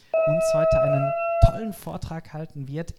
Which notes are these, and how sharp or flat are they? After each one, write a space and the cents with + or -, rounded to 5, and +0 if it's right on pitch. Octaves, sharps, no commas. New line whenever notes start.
E5 -35
E5 +40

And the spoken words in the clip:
uns heute einen tollen Vortrag halten wird.